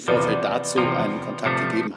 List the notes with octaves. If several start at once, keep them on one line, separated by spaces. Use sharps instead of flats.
E2 C3 F3 B4 D5
E2 C3 F3
C3 F3 A3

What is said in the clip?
Vorfeld dazu einen Kontakt gegeben